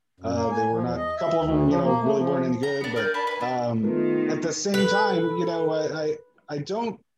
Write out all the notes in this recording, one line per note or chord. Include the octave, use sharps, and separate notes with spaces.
F#2
A#3
G#5
F3
E2
D#5
E5
D2
F3
A#3
A3
F3
A#5
B3 D4
A#4 D5 G#5 G6
D4 G#5 A5 B5
B4 G#5
D4
D#3 A3 B3 F4 A#4
A4 B4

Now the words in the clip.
Uh, they were not. A couple of them, you know, really weren't any good. But um, at the same time, you know, I, I, I don't